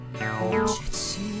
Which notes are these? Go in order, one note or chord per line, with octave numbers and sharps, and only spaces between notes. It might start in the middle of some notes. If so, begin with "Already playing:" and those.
A2 F#5 F#6 A#6
F#3 F4 A4 F#5
F2 G#3 A#3 A4 B5